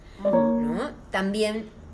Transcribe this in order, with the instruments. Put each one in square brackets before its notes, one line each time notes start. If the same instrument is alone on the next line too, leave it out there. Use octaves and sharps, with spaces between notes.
[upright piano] D5
[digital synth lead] A#3 [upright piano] C#5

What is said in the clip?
¿no? También,